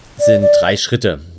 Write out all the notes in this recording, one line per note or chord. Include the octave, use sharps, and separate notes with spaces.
D5
D5